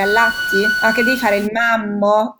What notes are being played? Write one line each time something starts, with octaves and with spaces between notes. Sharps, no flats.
F#6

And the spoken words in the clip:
Allatti? Ah che devi fare? Il mammo?